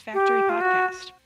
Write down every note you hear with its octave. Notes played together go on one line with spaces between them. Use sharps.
G4
F4
F#4